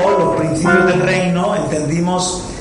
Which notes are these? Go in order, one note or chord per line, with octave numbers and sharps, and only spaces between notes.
E4 C#5
G3 F4 F#4 A4 C5 F5
D2